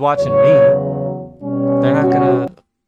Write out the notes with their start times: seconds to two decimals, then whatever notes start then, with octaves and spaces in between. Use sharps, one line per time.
0.16 E2 C#3 F#3 C#5
1.40 B2 G3 C#4
2.03 F#4